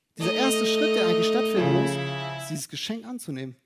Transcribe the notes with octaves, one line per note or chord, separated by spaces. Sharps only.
A3 D#4 D#5
C#3 F3 E4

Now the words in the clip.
dieser erste Schritt, der eigentlich stattfinden muss, ist dieses Geschenk anzunehmen.